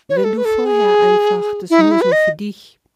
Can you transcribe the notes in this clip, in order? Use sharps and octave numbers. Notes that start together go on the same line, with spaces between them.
C#5
B4
A4
B4
A4
G#4
E4
D#4
E4
B4
D#5